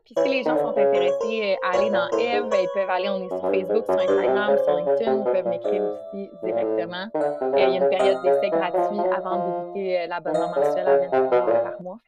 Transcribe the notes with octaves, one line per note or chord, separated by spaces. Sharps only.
E3 B4 C#5
D#3
D3
C#3
C5
C#5
A#4 C5
A#2 B4 C#5
A#2
A2 A#4 C5
G#2
B4 C#5
F#2
F#2
G2
G#2
F#2
C#5
G2 C5 D5
B2
C3
C#3
D3
C#3
C3
B2
A#2
G#2 D5 E5
A2
A#2
A2
D#3
D3 E5 F#5
C3
C#3
C3
C#3
C3 D#5 F5
C#3
E3
F#3
F3
F3
F#3
F3
D#3
E3 D#5 F5
C#3
D3
C#3
C3
B2
A2
A#2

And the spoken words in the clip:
Puis si les gens sont intéressés euh, à aller dans Eve, ils peuvent aller, on est sur Facebook, sur Instagram, sur LinkedIn, ils peuvent m'écrire aussi directement. Euh, il y a une période d'essai gratuit avant de débuter l'abonnement mensuel à 25 par mois.